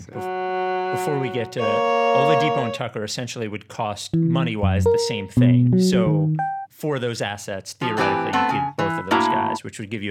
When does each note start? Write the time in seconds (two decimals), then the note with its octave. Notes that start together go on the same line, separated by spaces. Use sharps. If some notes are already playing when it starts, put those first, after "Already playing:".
0.15 F#3
1.59 A#3 C#5
4.13 E3
4.63 F#2
4.86 A#4
5.37 B2
5.73 F#3
5.94 F#3
6.06 D#3
6.39 G5
7.81 F3
7.97 A2 E3 C4 G4 B4 G#5
8.33 A3 B3 C4
8.49 C#3 G#5
8.79 E3
9.11 A2 A#3 E4 F#4 C#5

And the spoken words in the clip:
Bef- before we get to Oladipo and Tucker, essentially would cost money wise the same thing. So for those assets, theoretically, you could get both of those guys, which would give you